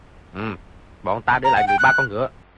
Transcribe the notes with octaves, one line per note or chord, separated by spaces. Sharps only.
A#5
F#5
G5
F#6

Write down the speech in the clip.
Ừ, bọn ta để lại 13 con ngựa.